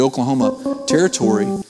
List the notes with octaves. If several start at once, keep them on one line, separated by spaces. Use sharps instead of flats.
C4
C#4
C4
G3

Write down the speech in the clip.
Oklahoma Territory